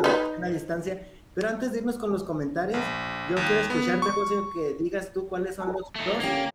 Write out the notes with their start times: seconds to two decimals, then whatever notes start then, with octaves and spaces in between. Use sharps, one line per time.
0.04 D#4 B4
2.74 A#1
3.36 D#2
3.70 B3
4.02 C#6
5.96 A3 D#4
6.20 D3 A#3 C#4 G4